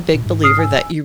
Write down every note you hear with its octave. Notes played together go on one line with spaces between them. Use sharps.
A#2
G#2
D#6 F6 C7
G#5 E6